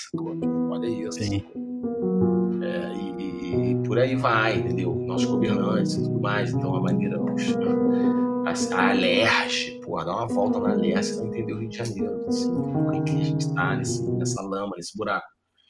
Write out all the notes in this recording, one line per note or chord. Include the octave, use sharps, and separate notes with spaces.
E3
B3
B3
A#3
F#3
A#2
B2
A#2
B2
B2
B3
A#3
G#3
F#3
D#3
B2
B2
C#3
F#3
G#3
B3
A#3
B3
B3
B3
A#3
B3
B3
B3
A#3
G#3
G#3
A#3
B3
C#3
D#3
D#3
C#3
C#3
B2
A#2
B2